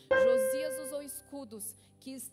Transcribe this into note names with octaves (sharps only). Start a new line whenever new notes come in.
C5 G6